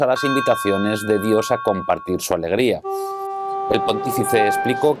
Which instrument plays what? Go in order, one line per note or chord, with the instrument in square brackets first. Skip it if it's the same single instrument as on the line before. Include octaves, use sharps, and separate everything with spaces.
[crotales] C#6 F6 G6
[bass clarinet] G4
[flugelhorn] G5